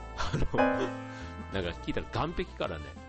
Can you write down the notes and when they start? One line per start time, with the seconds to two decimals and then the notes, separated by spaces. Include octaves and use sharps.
0.58 C4 B4 D5 D#5 G#5